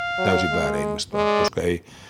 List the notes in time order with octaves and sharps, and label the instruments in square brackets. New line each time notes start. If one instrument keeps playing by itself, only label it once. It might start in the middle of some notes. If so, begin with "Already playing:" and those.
Already playing: [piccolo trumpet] F5
[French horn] F#3
G#3
[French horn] G#3 [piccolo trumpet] D5